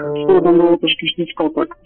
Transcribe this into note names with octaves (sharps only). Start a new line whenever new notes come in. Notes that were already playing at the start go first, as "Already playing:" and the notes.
Already playing: D3
E3